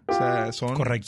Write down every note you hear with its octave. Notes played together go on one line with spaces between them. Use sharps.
F4 G4